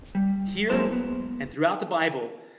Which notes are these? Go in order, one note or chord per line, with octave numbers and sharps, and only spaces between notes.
G3
F#3 G#3 A#3 E4 A4 C5
B3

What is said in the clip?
here and throughout the Bible